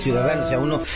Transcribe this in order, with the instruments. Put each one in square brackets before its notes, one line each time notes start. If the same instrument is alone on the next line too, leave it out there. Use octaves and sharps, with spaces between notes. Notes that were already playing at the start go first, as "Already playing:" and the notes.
Already playing: [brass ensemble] F#3
[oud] E3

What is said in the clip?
ciudadano. O sea, uno